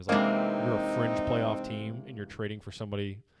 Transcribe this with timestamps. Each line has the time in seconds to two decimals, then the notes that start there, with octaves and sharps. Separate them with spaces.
0.09 C3 E3 G#3 A#3 C4 D4 D#4